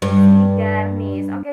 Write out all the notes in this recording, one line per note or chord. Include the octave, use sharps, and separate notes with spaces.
G2